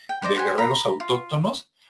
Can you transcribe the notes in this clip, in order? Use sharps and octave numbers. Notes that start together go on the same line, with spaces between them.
G5
B4 C5 D5 D#5
G4 C5 F#5 G#5
A#5 B5
F4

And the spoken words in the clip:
guerreros autóctonos.